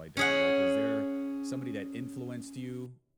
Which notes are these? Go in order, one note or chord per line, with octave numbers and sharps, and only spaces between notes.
C#4 G#4 F#5